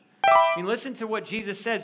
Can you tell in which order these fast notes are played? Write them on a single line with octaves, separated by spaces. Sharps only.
G5 E5 D6 B5